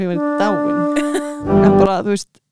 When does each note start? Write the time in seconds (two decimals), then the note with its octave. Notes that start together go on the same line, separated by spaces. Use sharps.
0.13 D4
1.44 G1 E3 G3